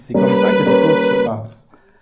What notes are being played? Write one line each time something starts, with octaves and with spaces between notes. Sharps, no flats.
G3 A#3 C#4 B4
G3 A#3 C#4 B4